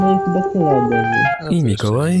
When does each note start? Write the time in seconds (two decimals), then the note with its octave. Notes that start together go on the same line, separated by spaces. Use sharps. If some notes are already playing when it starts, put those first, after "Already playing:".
Already playing: G4
0.61 G4
0.71 G#4
0.92 G5
1.04 G5
1.13 G#5
1.25 F5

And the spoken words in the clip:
No i chyba tyle ode mnie. A I Mikołaj?